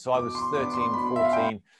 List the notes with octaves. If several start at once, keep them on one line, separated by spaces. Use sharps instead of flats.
B2 D6
C6
B3 D4 D6
C6
B2 B5
E5
F5
D4 G5